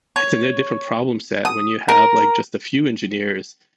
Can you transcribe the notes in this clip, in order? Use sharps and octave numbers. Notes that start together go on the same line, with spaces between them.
C#5
D#6
A#4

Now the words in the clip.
it's a different problem set when you have like just a few engineers